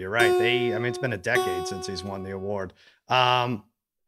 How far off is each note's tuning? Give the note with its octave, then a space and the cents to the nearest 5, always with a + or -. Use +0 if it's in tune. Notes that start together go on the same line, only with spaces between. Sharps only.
F#4 -40
F#4 +5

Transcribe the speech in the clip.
You're right. They. I mean, it's been a decade since he's won the award. Um,